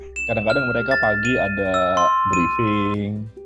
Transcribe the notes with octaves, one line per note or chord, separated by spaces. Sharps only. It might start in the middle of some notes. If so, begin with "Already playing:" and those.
E7
F6
A6
D#7
E6
C6
D#7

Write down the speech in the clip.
Kadang-kadang mereka pagi ada briefing,